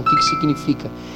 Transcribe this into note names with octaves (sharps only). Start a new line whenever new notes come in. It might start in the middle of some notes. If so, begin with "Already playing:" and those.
E6
C7
D7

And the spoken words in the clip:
O que, que significa?